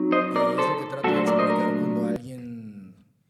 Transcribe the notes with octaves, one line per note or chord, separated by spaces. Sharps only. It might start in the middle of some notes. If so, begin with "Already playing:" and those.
Already playing: F#3 C4 D#4
C5 D#5
A#4 D5
A4 C5
A#2 F#3 A3 D4 F#4 A4
A4 C5
A#4 D5
C5 D#5
A#4